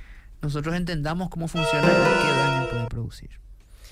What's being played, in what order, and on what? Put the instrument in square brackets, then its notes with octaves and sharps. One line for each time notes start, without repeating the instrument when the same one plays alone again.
[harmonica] A#4 E5
[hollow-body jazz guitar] F3 G3 F4
F4 B4